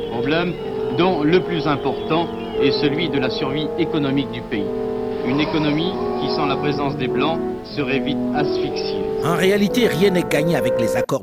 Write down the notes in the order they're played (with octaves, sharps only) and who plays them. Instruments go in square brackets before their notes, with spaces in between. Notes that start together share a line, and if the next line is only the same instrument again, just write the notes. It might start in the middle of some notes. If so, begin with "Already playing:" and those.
Already playing: [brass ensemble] D2 D3 F#3 G#4 A#4
C2 B2 G#3 B3 G4 A4
F#4 G#4
C2 A#2 G3
A2 F#3 A#3
C2 B2 G#3 B3 G4 A4
G#2 F3 A3 G#4 A#4
A#2 F3 A3
C#2 B2 G#3 B3 G4 A4
F#2 D#3 G#3
A#2 F3 G#3 B3 F#4 G#4
G2 D3 F#3 A#3
B2 F#3 A3 E4 F#4
B2 G#3 B3
G2 D#3 G3 E4 F#4
G4 A4
C#2 C3 F3 A3
F2 C#3 F#3 A3 A4 B4
C2 C3 F3 A#4 C5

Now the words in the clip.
problèmes, dont le plus important est celui de la survie économique du pays. Une économie qui, sans la présence des Blancs, serait vite asphyxiée. En réalité, rien n'est gagné avec les accords